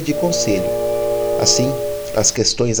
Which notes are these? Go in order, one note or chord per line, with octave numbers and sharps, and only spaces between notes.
A#2 G#4 D5